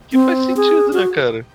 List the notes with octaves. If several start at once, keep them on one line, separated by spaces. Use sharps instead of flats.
C4
G#4
F#4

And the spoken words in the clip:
Que faz sentido, né, cara?